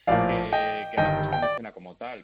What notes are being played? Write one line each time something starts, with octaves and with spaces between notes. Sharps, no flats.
A#1 A2 F3 A#3 D5 F5
D#5 G5
G1 G2 D#3 G3 D#5 G5
G5
D5